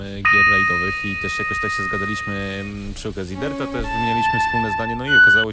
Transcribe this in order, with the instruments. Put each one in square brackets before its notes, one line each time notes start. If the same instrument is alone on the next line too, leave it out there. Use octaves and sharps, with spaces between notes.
[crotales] D#6 A#6 D#7
[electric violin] C#4
A5
F#6